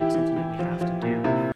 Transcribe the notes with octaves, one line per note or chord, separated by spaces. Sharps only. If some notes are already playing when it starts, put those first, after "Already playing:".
Already playing: E3 E4 G4
E3
E3
F3
F3
A#2
C3 E4